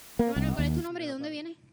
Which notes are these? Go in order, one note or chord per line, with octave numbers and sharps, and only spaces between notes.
A#3
C2
D#2